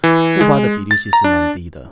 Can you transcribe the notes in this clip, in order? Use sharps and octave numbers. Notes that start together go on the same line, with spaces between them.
E3
G#3
A6
A#5
D4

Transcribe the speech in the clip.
复发的比例其实蛮低的。